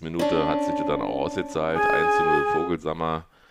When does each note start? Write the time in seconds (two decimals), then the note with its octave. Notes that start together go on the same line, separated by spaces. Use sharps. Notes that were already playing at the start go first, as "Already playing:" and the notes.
0.19 C#4 D4
1.76 G#4 G#5